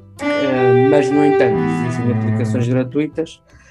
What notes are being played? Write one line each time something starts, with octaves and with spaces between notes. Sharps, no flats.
D4
G4
G4
E3 B3
A2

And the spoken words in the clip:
Mas, no entanto, existem aplicações gratuitas